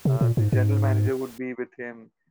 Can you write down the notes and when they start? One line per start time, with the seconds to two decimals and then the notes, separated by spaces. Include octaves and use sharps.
0.05 C3
0.21 A#2
0.37 G#2
0.52 G#2